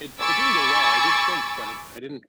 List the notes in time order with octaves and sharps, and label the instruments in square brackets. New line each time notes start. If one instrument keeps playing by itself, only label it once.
[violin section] G#5 B5 C#6 D6 E6 A6